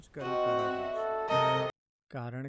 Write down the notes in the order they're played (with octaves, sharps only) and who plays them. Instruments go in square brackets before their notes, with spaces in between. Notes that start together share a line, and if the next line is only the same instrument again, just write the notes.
[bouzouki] F3 D#5 [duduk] C4 [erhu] F#4
[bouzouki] B3 D4 E5
[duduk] A4
[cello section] C3 A4 [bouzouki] F#3 D#4 [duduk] A#4 [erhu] D#5